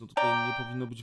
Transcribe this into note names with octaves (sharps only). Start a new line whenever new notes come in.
D5 G5 A#5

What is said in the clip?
no tutaj nie powinno być